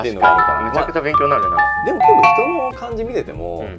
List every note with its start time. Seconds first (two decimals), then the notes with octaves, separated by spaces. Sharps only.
0.22 F#5 G#5 B5 F6
0.38 E6 A6
1.14 D6
1.57 G#5 A6
2.00 F#5 A5
2.23 F5 C#6 D7 E7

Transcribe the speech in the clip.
っていうのがあ確かにるからめちゃくちゃ勉強になるな、でも結構人の感じ見てても、うん。